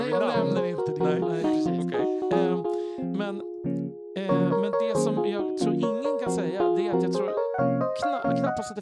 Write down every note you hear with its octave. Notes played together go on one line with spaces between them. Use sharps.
A#4 C#5
C#3 F3 G#3 C4 A#4 C#5
G#4 C5
F#4 A#4
F3 C4 F#4 A#4
F4 G#4
D#4 F#4
F3 C4 F4
G#4
D#4 F#4
F#4
F3 C4 F4 G#4
F4 G#4
F3 C4
C#3 F3 A#3 C#4
C#3 F3 A#3 C#4 A#4 C#5
A#4 C#5
A#4 C#5
D#3 F#3 A#3 C#4 G#4 C5
F4 G#4
D#4 F#4
D#3 F#3 A#3 C#4 F4
A#4 C#5
A#4 C#5
F3 C4 F#4 A#4
F4 G#4
F3 C4 F#4 A#4
G#4 C5
D#5
A#4 C#5
F#5
C3 F3 A#3 C#4 C#5 F5
C5 D#5
C#5 F5
C3 F3 A#3 C#4 C#5 F5
D#5 F#5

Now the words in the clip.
nej, vid jag namn? nämner inte det. Nej. Nej. Nej. precis. Okej. Eh, men, eh, men det som jag tror ingen kan säga det är att jag tror kna, knappast att det